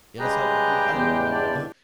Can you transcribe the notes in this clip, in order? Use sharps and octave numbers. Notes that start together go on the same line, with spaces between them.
C#3 G3 G#3 G4 G#4 B4 A#5
E2
D4 D5